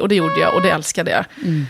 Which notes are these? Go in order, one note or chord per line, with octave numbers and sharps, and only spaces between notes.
C#5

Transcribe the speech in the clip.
Och det gjorde jag, och det älskade jag.